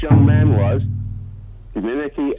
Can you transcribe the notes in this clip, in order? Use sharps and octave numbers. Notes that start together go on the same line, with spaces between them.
G2 A#2 C#3